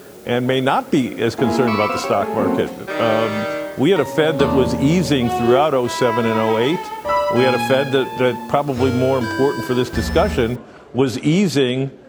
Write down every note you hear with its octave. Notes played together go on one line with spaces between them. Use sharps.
A#3 E4 F4 G#4
B5 C#6 D6 E6
B3 C5 F5 E6
G4 C#5
A3 G#4
F#3 A3 A#3 C4 C#4
D#3 G3
C3 C#4 A#5
E2 A#3 D4
F#4
E4
A4
D5 B5 E6
A#2 G#5
A5
G2 A#4
E4 G6
A#1 D#2 A6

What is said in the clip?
and may not be as concerned about the stock market. Um, we had a Fed that was easing throughout 07 and 08. We had a Fed that, that probably more important for this discussion was easing